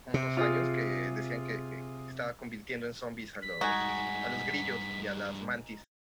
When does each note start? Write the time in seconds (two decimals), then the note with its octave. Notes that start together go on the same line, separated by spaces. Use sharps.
0.14 C3
0.37 F4 G#4
3.42 B6
3.61 G2 G#3 D#4 F#4 G#5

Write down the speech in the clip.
como unos años, que decían que, que estaba convirtiendo en zombies a los, a los grillos y a las mantis.